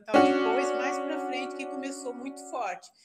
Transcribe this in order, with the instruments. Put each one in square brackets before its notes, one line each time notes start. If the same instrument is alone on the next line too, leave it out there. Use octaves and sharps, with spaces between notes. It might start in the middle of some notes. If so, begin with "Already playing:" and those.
[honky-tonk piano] C#4 D4 F#4